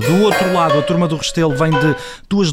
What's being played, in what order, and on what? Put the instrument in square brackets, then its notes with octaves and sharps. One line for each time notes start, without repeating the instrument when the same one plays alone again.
[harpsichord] A#4 B4 D5
[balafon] C5 [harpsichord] C#5 D#5 F5 [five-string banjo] G5
[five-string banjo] D5 [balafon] C#6
[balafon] B4
B4 G5 B5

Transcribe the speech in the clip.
Do outro lado, a turma do Restelo vem de duas